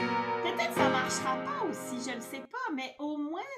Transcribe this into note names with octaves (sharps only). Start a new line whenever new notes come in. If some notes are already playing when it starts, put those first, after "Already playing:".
Already playing: A#2 F#3 B3 A#4
C3 F3 G#3 C4 D#4